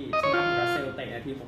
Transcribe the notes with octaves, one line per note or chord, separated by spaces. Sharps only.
D#5
C#5
F4